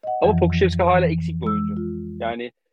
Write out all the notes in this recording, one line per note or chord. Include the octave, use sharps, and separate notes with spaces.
D#5 F#5
F2 E3 F3
E3
G#3 E6
F4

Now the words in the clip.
Ama Pokusevski hala eksik bir oyuncu. Yani